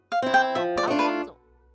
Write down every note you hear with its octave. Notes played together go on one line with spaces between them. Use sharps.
F5
C4 E4
G5
F3 E5
D5
A3 D4 F4
B4